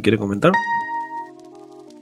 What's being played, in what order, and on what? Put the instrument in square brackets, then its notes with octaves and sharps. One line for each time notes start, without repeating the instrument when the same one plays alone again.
[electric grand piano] A#5 A#6